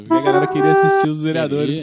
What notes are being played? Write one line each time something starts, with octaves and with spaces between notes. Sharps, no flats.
E4
G4
F#4
G4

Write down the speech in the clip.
Porque a galera queria assistir os vereadores Queria.